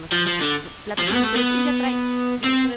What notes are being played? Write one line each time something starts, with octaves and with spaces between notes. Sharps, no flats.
F3
F3
D3
F3
B3
A3
B3
C4